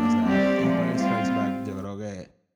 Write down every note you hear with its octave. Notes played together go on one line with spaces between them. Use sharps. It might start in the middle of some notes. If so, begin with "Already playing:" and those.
Already playing: A#3 D4
G3 C4 G4 D5
C3 F3 G#3
G3 C4 F4